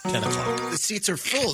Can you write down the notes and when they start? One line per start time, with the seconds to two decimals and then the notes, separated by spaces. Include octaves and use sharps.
0.05 F#3
0.25 B2
0.46 A#3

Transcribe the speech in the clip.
10 o'clock. The seats are full.